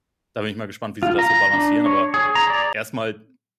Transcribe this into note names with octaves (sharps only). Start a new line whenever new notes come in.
F4
A#5
D4
C#5
G#4
A#5
D5